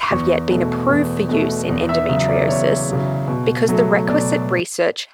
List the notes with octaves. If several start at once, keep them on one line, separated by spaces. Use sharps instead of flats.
D6
E2 C#6
B2 A3
E2
B2 A3
E2
E5
C#3 F#3 E5
D5
E2 C#5
C#3 F#3
B2
F#3 A3
B2 D5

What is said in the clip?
have yet been approved for use in endometriosis, because the requisite research